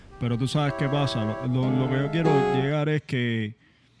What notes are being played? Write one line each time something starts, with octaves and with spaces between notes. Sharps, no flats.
G4
E4 G4 C#5
D#2 E3
D3 G#3 A4 E5 F5
F#3 C#4 F#4 G#4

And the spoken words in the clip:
Pero tú sabes qué pasa. Lo, lo- lo que yo quiero llegar es que